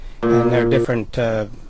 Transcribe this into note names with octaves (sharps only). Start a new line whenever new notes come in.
A#2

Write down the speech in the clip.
and there are different uh,